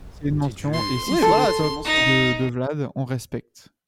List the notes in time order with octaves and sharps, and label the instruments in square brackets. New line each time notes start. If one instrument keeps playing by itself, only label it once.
[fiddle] C6
[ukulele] A4
[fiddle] D#4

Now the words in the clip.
C'est une mention. Et si Oui, c'est voilà, le c'est une top mention. de, de Vlad, on respecte.